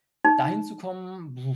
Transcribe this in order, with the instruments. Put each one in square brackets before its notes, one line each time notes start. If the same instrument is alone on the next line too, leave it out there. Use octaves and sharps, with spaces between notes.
[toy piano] D#4